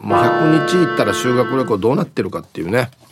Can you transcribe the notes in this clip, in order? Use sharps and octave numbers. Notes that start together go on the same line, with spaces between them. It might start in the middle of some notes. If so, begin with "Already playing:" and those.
B2 D#3 G3 A3 F4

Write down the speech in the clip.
もう100日行ったら修学旅行どうなってるかっていうね。